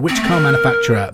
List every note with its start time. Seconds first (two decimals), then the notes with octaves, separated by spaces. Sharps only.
0.09 C4
0.16 A3
0.24 C4
0.31 A#4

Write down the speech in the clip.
which car manufacturer